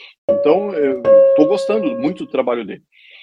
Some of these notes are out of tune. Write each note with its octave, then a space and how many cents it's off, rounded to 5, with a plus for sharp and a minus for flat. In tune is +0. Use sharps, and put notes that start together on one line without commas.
C#5 +40
C#5 -35